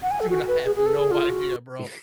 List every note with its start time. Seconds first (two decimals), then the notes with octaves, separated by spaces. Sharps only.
0.02 F#5
0.11 G#5
0.20 A4
0.29 F#4
0.48 B4
0.65 G#4
0.75 G#4
0.86 A4
0.99 G#4
1.11 F4
1.29 F#4